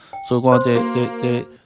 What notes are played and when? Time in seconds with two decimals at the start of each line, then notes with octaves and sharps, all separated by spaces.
0.13 G5
0.52 C5 C6
0.75 A#3 F#4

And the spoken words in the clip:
所以讲这这这